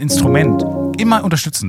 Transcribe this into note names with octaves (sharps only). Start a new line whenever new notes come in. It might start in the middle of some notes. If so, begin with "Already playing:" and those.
F#2 D#3 C#4
F4 G#4
C#4 F4
D#4
C#4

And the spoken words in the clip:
Instrument, immer unterstützen.